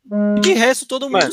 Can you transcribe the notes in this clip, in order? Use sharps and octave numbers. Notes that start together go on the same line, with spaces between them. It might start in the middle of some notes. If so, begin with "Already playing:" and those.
G#3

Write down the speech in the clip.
De resto, todo mundo Mano.